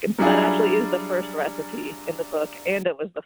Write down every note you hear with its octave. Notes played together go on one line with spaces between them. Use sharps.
F#3 G3 D4 E4 F4 G#4